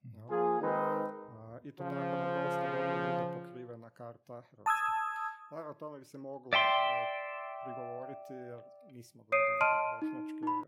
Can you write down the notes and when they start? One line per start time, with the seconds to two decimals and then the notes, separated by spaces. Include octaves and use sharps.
0.29 F3 A#3 F4 G#4
0.61 D#3 G#3 C4 D#4 A#4 B4
1.79 C#3 F3
4.66 A5 D#6 E6 G#6
6.53 D5 E5 G5 C6
9.32 C#5 D#6 C7 D7 D#7
9.61 D#5 A5 C6 F6 D7 D#7
10.02 D#4
10.43 D#4 B5